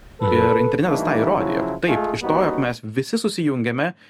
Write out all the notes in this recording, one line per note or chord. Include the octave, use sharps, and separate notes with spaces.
A4 B4
E3 G3 A3 A#3 D4 D#4
C#3 F3 F#3 E4
G#3 A3 F4 G#4
G3 A#3 B3 C#4 D#4 F#4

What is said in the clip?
Mhm. Ir internetas tą įrodė, jog taip, iš to, jog mes visi susijungiame